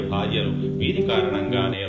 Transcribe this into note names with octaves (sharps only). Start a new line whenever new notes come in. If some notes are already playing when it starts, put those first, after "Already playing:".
Already playing: F#2 D3 G3 B3
F#2
D3
B3
G3
F#2
G3
F#4
D4
B2